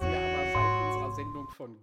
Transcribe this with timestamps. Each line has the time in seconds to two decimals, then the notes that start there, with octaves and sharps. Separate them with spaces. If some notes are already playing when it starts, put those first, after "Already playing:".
0.01 E2 C#4 F#4 C#5
0.55 G#2 C6